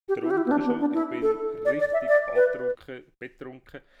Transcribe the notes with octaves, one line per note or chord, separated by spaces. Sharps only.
G4
E4
G4
E4
B3
D4
B3
D4
E4
A4
D5
D5
E5
D5
B4